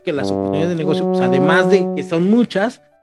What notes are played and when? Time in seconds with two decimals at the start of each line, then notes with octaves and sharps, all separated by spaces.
0.18 G2
0.82 F#3